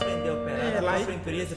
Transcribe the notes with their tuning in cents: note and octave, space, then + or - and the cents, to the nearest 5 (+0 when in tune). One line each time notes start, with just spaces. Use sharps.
A#3 +0 D5 +0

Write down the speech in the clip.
aprender a operar É, na lá própria em- empresa